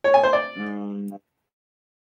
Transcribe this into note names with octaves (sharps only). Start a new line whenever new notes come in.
C#5
G#5
C5
D5